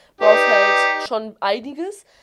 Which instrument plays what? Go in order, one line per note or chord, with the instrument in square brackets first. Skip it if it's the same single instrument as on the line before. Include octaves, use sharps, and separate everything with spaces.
[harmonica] D#4 G4 [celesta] B4 D5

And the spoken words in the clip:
brauchst halt schon einiges.